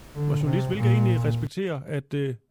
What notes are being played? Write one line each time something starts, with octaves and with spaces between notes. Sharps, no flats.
D3
C3
A#2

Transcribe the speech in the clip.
vores journalist, hvilket egentlig respekterer, at øh,